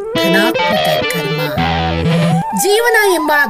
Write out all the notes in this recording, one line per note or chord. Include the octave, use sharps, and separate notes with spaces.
E4
C5 A5
D#5 F5
D4
E2
E3 F3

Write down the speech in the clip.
ಧನಾತ್ಮಕ ಕರ್ಮ. ಜೀವನ ಎಂಬ